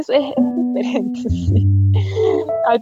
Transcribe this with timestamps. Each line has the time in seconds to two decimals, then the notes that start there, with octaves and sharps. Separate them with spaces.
0.15 D5
0.38 B3
1.29 F2
1.48 G2
2.16 A4
2.49 E5